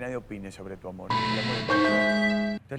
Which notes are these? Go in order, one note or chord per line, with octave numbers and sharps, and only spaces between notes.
B1 A3 B5
G#2 D#4 C5 C#6 G6
G#3 E5 G6